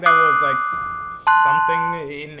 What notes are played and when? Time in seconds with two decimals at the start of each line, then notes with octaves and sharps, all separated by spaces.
0.06 D6 D#6 F#6 C7
1.27 A5 C6 F#6